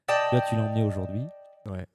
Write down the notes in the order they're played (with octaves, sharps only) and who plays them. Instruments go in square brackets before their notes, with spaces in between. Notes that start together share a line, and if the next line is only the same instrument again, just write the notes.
[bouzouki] D5 D#5 G5 A5